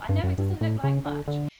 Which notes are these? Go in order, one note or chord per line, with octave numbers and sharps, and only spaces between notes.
G2
F#2
G2
A2
C#3
D3
D3